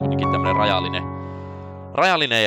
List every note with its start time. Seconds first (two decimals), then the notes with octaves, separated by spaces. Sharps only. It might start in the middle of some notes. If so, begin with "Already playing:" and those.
Already playing: F#2 C#3 G#3 C#4 F#5
0.23 C#6
0.45 B5